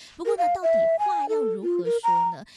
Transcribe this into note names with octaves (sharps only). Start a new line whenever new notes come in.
A#4
F5
E5
G#5
A4
F4
A#4
A#5